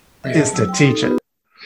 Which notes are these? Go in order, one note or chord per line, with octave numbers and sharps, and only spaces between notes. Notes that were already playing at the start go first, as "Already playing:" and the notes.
G#4 D#5 E5
A5
F#3 E6
G5 C6
D#4 A4
B3 D#4 F4 G4 B4